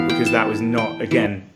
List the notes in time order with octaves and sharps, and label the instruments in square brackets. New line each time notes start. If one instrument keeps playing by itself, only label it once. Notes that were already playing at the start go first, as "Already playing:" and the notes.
Already playing: [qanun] E3 B3 F5
G5
A5
G5
E3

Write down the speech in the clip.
because that was not again